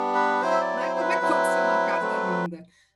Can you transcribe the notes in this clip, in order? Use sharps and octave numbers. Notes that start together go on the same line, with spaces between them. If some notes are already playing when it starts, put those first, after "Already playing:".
Already playing: G3 B3 D4
B4
F#3 C4 E4 C5
E5
D5
C5
C5
B4
F#3 C4 E4
F#3 A3 C4